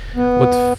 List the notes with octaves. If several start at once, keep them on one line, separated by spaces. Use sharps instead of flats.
B3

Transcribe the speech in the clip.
Вот